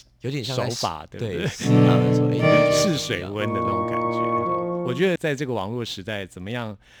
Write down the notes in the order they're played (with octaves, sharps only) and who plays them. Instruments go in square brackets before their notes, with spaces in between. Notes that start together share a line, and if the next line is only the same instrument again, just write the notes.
[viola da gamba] B2 D3 F#3
D#3 D5
[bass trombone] A#2 [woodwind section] D#4 E4 C#6
[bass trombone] F3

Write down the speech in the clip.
有点像手法，对不对？试他们说，哎，他们觉得试水温的那种感觉。对，我觉得在这个网络时代，怎么样